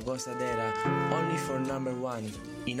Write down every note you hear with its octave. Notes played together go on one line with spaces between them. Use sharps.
A4
C#3 F3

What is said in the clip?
Gozadera, Only for Number One, en